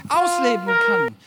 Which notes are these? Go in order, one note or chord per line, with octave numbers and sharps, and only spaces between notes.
F4
A#4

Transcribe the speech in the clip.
ausleben kann,